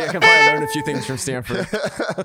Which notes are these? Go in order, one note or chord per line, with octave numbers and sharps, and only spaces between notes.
A4